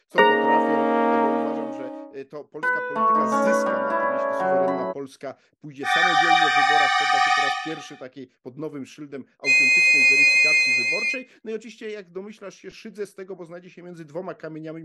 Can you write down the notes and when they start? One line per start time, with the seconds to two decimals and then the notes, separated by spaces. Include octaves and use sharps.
0.18 A#3 C#4 D#4 G#4 C5 A#5
2.63 B4
2.95 A3
3.15 D#4
3.32 C#4
3.46 B4
3.66 G3
3.90 E4
4.40 F#3
4.68 B5
5.82 F#5 G5 D6 D#6 A6 A#6
9.45 C7 D#7